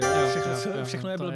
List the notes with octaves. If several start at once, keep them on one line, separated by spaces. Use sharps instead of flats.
G4 D5 F5